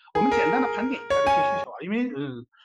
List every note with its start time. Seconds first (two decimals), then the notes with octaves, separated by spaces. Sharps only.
0.15 G#4
0.32 A#4
1.10 C#5
1.27 G#5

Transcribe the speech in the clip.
我们简单的盘点一下这些需求啊，因为嗯